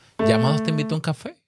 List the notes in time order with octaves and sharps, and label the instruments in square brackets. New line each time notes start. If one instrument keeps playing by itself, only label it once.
[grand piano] A3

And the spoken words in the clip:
llamados Te invito a un café.